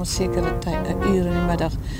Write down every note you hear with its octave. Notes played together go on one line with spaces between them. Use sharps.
A#2 F3
F#4
F#2 F3 D#4
F#4
C#3 F3 F4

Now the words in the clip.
een sekere uur in die middag,